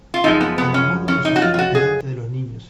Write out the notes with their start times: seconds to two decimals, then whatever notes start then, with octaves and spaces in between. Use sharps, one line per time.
0.14 F4
0.24 F#2 F3 G#3 D#4
0.41 B3
0.58 B3
0.74 C#4
1.08 C#4
1.25 D#4
1.36 F#4
1.42 F4
1.54 F4
1.59 F#4
1.75 G#4